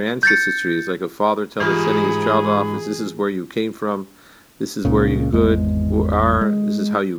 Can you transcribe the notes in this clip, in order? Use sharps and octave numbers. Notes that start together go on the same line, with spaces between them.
G6 A6 C#7
G#2 E3 F4 G4 G#4 B5
C#2 A#2 C#3
G#1 E2 G#3
G#3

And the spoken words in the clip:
ancestry is like a father telling, sending his child off. As this is where you came from, this is where you good are, this is how you